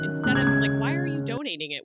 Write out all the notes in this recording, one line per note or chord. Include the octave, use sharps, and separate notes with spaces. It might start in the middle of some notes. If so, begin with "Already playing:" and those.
Already playing: D#3 F#3 C#4 F#6
C#3 G#3 C#4 F#6
G#6
G#6